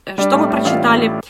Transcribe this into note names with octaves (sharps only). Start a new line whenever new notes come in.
G3 D4 D5
A2
A2
A1 F4 F5
A2
A2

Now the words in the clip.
Э, Что мы прочитали?